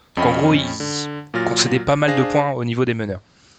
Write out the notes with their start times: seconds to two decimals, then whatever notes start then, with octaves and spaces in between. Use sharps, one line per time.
0.17 F2 C#4 D#5 G5 B5
0.80 D3
1.34 A#2 F#3 F4 F6 A6 A#6
2.08 D4 G#4 C5 F5 A#6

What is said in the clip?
Donc en gros, ils concédaient pas mal de points au niveau des meneurs